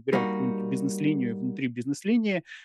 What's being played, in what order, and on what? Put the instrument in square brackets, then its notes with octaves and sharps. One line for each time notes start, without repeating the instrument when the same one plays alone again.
[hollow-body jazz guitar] G3 A#3 D#4 F#4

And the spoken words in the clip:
берем какую-нибудь бизнес-линию внутри бизнес-линии